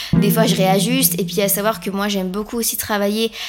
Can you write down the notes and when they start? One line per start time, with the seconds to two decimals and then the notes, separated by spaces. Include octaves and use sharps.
0.13 E3 F3 A3 A#3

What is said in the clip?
des fois, je réajuste, et puis à savoir que moi, j'aime beaucoup aussi travailler